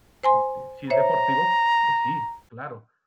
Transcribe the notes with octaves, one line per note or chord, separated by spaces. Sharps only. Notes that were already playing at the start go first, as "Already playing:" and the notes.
C5 G#5 C6
C5 C#5 E5 A#5